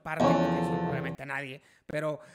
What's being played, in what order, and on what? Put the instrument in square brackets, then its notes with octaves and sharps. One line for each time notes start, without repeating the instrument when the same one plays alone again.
[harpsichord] E2 [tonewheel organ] C3 F3 A4 [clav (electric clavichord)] G#3 C#4